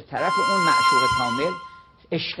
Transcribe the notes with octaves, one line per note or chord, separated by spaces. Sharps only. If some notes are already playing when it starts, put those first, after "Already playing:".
C6 F6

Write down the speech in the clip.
طرف اون معشوق کامل عشق